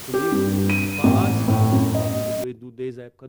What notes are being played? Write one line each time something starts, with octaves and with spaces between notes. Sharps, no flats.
G4
G2
D#7
A1
A2
F#2
D#5